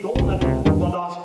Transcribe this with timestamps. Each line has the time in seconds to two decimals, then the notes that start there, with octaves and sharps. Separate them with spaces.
0.15 G#1 C#2
0.41 C#2 C3
0.65 E2 G2 D#3 D4